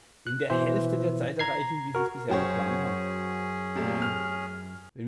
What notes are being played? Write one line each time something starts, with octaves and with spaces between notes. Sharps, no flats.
F#6
B2 E3 C5 E5
A#5 G#6 C7
F#4 A#4
F#2 C#4 F#4 G#4 C5 C#5 G5
C3 A3
F6